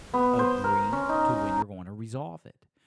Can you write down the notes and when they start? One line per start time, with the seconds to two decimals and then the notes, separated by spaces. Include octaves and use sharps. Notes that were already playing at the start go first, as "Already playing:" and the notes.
0.14 B3
0.39 C5
0.64 A#4
0.93 C#4
1.09 D#4